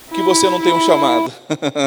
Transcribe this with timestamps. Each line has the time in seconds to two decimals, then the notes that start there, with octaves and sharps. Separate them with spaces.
0.10 E4
0.59 E4